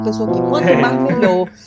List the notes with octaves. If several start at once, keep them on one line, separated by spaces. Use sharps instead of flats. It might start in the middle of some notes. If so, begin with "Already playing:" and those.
Already playing: A2
B2 F3
C3 F4
B3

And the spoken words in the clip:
pessoa que quanto mais melhor,